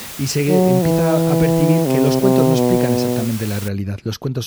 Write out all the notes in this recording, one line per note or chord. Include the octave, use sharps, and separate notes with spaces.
F#3
E3
C3
C3
B2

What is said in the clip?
y se empieza a percibir que los cuentos no explican exactamente la realidad, los cuentos